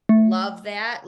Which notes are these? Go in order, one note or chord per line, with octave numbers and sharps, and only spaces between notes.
A3